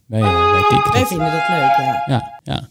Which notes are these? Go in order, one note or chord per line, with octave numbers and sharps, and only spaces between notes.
G#4 D#6
F5 G#5